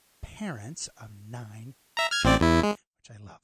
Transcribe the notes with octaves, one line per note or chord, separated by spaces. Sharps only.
E5 A#5
F6 G#6
A1 C4 D5
E2 E4
G#3